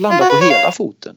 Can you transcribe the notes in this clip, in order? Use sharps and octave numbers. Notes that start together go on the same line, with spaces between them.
F4
F#4
B4
C#5
F5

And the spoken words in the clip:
landa på hela foten,